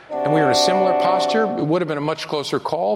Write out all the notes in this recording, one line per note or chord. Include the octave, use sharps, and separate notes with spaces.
C3 D4 F#4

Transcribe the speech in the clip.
and we were in a similar posture, it would have been a much closer call